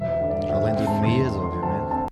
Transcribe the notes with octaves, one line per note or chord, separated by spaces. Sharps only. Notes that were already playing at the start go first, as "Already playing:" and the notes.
Already playing: E1 E5
E5
D3
D5
D2 E5
G5
C4
A5
E1 C6
C6
D3
C6
D2 A5
C4 A5